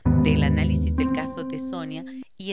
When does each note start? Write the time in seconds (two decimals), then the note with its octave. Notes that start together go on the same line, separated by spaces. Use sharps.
0.06 D#2 G#2 D3 B3
0.98 C4